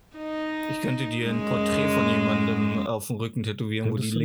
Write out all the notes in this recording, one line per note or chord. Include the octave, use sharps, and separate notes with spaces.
D#4
F#2 G#3